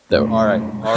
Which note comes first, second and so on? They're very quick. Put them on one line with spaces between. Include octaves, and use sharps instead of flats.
F#2 A3 B2 G#3